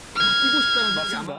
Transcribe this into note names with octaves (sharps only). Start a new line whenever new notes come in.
F6 G#6